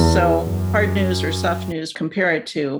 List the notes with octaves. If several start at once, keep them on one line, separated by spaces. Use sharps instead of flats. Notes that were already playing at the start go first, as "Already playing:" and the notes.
Already playing: E2
F#2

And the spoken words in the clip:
So hard news or soft news, compare it to.